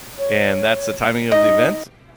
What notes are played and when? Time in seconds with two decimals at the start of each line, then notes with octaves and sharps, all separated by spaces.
0.18 C#5
1.32 D#4 D#5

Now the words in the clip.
and that's the timing of the event,